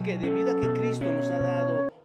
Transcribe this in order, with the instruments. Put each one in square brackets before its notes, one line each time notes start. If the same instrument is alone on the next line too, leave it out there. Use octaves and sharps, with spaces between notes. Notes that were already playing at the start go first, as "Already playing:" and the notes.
Already playing: [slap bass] B2 F#3
[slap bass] C#4 [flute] A4
[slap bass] B2
[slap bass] C#4 [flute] C#5
[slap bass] B2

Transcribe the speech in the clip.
que debido a que Cristo nos ha dado